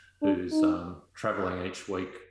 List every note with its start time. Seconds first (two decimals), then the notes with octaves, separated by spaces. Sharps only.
0.23 D4
0.52 D#4